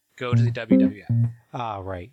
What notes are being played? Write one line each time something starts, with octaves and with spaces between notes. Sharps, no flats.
A#2
G3 C4
A#2